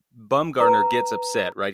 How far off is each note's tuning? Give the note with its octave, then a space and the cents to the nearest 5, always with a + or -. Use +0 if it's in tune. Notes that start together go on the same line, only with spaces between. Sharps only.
B4 +0 A#5 -5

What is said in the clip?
Bumgarner gets upset, right?